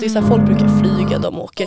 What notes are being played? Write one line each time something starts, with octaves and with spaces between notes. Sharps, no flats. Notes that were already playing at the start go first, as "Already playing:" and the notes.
G1 G#3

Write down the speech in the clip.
Det är så här, folk brukar flyga, de åker.